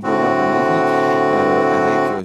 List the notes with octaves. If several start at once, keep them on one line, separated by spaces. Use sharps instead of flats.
A2 D3 C4 F#4